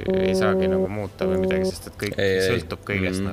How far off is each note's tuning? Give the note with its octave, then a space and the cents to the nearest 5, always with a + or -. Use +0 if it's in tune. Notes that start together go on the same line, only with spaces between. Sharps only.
F#3 +35
F#3 +25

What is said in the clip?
ei saagi nagu muuta või midagi, sest et kõik ei, sõltub kõigest mm.